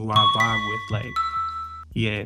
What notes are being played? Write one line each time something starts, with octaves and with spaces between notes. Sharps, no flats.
C#6
B6
E6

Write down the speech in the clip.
who I vibe with. Like, yeah,